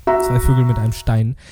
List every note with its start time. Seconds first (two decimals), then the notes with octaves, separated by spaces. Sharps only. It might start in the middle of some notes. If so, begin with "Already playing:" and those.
0.07 F#4 E5 A#5